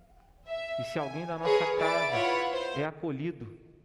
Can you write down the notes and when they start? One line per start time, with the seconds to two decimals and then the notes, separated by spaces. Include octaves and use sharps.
0.48 E5
1.00 G#5
1.42 G#4 A#4 B4 C#5
1.78 E4 D5 A6 D7
2.12 E4 F4 B4 C#5 F#5 B5
2.53 C5